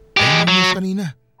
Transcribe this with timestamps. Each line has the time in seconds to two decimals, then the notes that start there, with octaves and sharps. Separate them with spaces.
0.17 G#3 G4
0.48 F#3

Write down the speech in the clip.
Ayun yung nurse kanina.